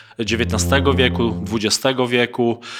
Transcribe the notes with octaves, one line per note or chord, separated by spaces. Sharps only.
F2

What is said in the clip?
XIX wieku, XX wieku.